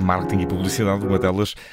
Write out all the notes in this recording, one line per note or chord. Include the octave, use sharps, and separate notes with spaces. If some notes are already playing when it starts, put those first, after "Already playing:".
Already playing: E2
C#3 F3
C2
B2 G3